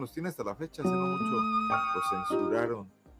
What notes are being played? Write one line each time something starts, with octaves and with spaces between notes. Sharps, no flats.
F#3 D#6
A3
G5 C#6 F6
D#4 F4 G4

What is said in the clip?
Los tiene hasta la fecha, hace no mucho lo censuraron